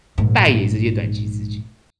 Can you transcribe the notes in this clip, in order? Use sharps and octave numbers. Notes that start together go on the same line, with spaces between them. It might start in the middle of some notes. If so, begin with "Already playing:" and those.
A#1 G#2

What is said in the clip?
败也这些短期资金，